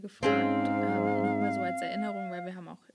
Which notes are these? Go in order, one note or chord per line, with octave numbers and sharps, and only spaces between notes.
G#2 C4 C#4 G#4 F5